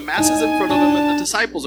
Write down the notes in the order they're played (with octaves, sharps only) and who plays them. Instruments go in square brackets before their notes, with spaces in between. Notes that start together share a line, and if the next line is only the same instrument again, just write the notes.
[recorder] A5
[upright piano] D#4 [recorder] G#5
[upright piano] D4 [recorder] A5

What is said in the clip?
masses in front of him, and the disciples